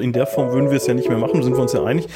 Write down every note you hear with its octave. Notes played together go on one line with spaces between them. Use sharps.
C#5 E5
C#5
B4 D#5
A4 C#5
F#4 A4
E4 G#4
B4
F#4 A4
G#4 B4
F#4 A4